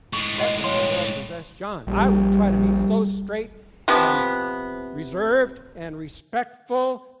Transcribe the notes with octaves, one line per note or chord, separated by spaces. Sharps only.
A2 G#3 C#6
F#4 D#5 F#5
C#5 F5 G5 C6
A#1 G3 G4 G#4
C3 F3 B3